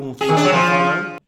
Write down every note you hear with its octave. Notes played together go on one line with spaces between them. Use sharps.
G#4
D#3
D4
F#3
F3